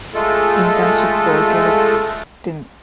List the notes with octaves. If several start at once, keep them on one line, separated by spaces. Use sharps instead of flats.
G#3 A3 F4 A4